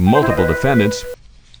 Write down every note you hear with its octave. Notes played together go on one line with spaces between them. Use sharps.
G5
C5
E4
D#5
B4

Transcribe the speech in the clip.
multiple defendants,